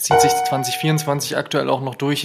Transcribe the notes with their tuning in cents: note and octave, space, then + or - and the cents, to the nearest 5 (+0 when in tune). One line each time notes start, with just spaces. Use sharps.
A#4 +0 F#5 +0